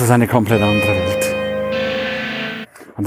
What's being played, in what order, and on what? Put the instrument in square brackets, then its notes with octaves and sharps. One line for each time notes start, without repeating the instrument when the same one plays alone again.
[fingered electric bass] D#2 G#2 [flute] C5 [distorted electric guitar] D#5
[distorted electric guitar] A3 B3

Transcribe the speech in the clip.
ist eine komplett andere Welt. Und